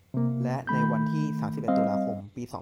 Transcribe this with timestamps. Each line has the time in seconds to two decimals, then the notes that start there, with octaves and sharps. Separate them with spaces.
0.14 C3 A#3
0.67 D#3 A3 B5 G6
1.68 G3 C4 D#5 F5